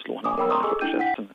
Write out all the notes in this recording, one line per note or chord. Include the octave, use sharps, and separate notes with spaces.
G#5 D6 D#6
A#4 C#5 G5 B5 E6
A#5 C6 C#6 D#6
G#4 A4 D#5 G#5 D6 E6
D4 E4 G5 G6 D#7
F#5 G5 B6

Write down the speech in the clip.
slå en annan människa på käften,